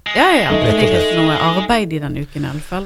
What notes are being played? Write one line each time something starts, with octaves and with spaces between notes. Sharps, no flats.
G#3
A3 D#4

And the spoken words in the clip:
Ja, ja, ja. Det ligger ikke noe arbeid i den uken i alle fall.